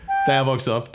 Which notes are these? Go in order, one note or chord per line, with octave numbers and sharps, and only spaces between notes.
G5